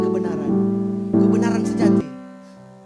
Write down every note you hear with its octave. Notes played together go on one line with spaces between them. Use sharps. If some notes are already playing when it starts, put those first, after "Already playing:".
Already playing: A2 G3 F#4 A4
A2 G3
A2 G3
A2 G3